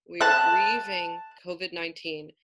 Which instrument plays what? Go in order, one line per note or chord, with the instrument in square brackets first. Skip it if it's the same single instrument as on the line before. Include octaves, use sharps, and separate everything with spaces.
[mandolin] A5 F#6